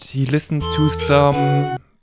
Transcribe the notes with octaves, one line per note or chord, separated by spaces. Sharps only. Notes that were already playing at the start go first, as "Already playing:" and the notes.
E2 A4 C6
A#4
C#3 C#4 F#4 B4 F#5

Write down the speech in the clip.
he listened to some,